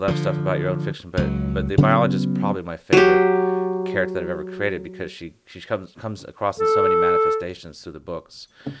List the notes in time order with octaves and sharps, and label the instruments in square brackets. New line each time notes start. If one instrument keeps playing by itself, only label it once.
[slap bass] D3 F3
C#2 F#3
C#3 F#3 B3 C#4
[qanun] F#3 G4
[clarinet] A4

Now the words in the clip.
love stuff about your own fiction, but but the biologist is probably my favorite character that I've ever created because she she comes comes across in so many manifestations through the books,